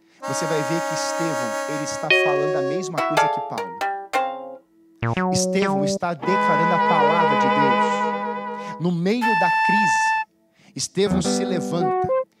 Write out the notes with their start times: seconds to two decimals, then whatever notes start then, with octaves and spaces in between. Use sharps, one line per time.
0.23 C#4 D#4
2.10 F#4 C#5 D#5
2.98 E4 F#4 E5
3.17 G#4 A4 D5 F5
3.58 A#4
3.81 G3
4.13 C#3 C4 C5 F5
5.02 A#2
5.17 F#3
5.62 G3
6.24 G#3 B4
9.22 A5
11.07 E2 F#3
11.25 G3 B3
11.80 F#4
12.09 C5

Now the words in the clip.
você vai ver que Estevão, ele está falando a mesma coisa que Paulo. Estevão está declarando a palavra de Deus. No meio da crise, Estevão se levanta